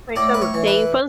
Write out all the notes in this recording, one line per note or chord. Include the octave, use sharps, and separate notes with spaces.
A2 D5
B4
C#5
E3
B4